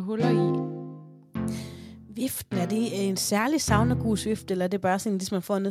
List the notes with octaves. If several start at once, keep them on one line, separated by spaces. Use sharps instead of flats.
D#3 G#3 C4 F4
E2 C3 F3 A3
B2 G3 A#3
E2 C3 E3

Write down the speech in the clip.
huller i. Viften, er det en særlig saunagus-vift, eller er det bare sådan, ligesom man får ned